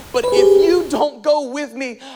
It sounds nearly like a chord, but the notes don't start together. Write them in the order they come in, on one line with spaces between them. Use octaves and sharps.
B4 C5 G#4 G4